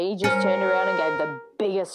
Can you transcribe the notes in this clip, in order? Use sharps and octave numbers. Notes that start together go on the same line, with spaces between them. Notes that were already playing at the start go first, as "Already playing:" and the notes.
C#4 A#4 C5 F6 C#7